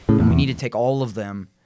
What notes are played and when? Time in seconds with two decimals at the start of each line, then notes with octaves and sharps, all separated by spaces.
0.09 A2 C#3
0.19 E2 A2
0.30 E2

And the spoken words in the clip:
And we need to take all of them